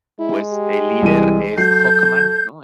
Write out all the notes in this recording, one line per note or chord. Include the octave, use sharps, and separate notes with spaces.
G#3 E4
G4
C2 E3 D#7
F#3 A4 G6 C7